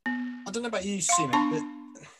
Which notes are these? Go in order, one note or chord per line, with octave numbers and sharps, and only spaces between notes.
B3
F5 C6
B3 D4 A5 B5 C#6